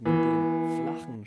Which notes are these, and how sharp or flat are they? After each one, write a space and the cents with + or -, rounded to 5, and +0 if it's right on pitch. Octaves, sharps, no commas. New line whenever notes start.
E3 +0 B3 -40